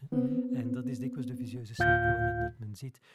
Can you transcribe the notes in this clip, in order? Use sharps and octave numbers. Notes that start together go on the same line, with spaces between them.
B3 C4
D2 A2 F4 F5 G6